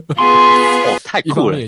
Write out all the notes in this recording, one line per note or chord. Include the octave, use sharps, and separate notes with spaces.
B3 F4 G#4 C6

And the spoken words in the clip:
哦，太酷了！